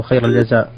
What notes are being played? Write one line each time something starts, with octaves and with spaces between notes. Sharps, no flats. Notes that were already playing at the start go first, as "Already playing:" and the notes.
D4 F#4 G4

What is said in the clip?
خير الجزاء.